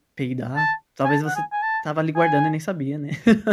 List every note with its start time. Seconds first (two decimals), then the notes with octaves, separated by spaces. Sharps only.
0.56 A5
1.05 G#5
1.09 A5
1.26 F#5
1.36 G#5
1.52 G#5
1.62 A5
2.16 G#5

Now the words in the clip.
peidar. Talvez você tava ali guardando e nem sabia, né?